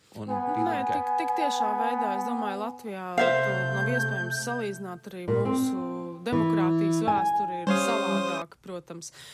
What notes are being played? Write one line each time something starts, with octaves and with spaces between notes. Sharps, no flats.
B3 G#5
C3 A3 C5 E5 F5 G6
A#2
C4
E3
G#5
G3 C#4 C5 C#5 F5 D#6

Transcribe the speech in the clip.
Un Nē, tik, tik tiešā veidā, es domāju, Latvijā to nav iespējams salīdzināt, arī mūsu demokrātijas vēsture ir savādāka, protams.